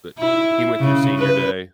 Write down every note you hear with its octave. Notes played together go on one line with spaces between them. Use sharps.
E4
C#3
B4